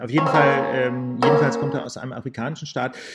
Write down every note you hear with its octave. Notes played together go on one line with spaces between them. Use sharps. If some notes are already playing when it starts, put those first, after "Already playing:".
C#4
C4
A#3 C#4
A#3 C#4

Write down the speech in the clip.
Auf jeden Fall, ähm, jedenfalls kommt er aus einem afrikanischen Staat.